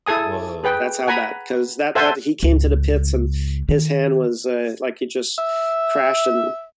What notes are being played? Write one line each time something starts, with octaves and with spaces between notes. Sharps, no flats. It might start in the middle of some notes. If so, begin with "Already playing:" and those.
E4 G#4 A4 G#5 D#6
G#4 B4 G5
F#5 G#5 A#5 B5
A4 C5 E5 F#5 G#5 A5
C#2 G#2
D#3
E5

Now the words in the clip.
Whoa, that's how bad. Because that that he came to the pits and his hand was uh, like he just crashed in